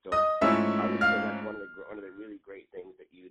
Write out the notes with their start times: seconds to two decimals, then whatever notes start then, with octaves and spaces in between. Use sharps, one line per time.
0.12 D#5 D#6
0.41 G#2 F3 A3 C#4 E4 E5 E6
1.01 F5 F6